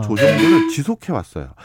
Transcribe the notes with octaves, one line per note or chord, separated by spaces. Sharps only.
C#5
A3
E4